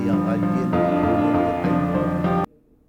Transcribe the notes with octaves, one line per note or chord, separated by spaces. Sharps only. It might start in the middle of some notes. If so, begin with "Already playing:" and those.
Already playing: G2
F3
F3
F2 F4
D4
F2 F4
D4
F2 F4
F3 D4
F3 C5
F3 G4